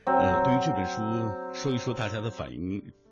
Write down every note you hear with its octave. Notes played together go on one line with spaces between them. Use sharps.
F#3 C4